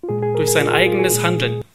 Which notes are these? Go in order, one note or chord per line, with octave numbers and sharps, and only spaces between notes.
F4
A#2 G#3 G#4
G#4
A#4
G#4
F4
G#4
F4
G#4
A#2 G#3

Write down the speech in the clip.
Durch sein eigenes Handeln.